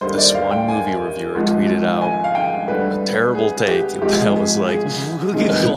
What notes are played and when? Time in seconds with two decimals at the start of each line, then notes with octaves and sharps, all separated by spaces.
0.01 D#2 D3 G3 C5
0.18 D5
0.35 F5
0.51 G5
0.68 G#5
1.35 G#1 G#2 F3 G#3
2.01 G#5
2.24 F5
2.35 G5
2.67 D2 D3 G3 B4
3.35 G#4
3.68 G4
4.01 G#1 G#2 F3 G#3 G4
4.18 G#4
4.34 G#4
4.68 G#4
5.34 C2 C3 D#3 G#3 G#4
5.51 B4